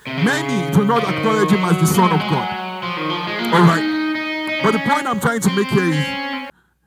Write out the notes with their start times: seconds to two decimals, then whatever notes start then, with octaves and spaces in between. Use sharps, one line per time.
0.07 C3
0.18 C#3
0.96 F3
1.05 D#3
1.50 F#3
1.94 A#3
2.03 G#3
2.11 F#3
2.20 G#3
2.39 F#3
2.83 F3
2.97 D#3
3.10 F3
3.27 G#3
3.39 A#3
3.50 G#3
3.66 C#4
3.71 D#4
4.15 D#4
4.49 D#4
4.59 C#4
5.48 C4
5.92 C#4
6.33 C4